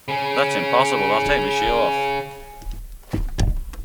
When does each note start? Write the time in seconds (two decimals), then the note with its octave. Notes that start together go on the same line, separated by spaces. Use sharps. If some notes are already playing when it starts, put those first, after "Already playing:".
0.08 C#3 C#4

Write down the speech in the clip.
That's impossible. I'll take my shoe off.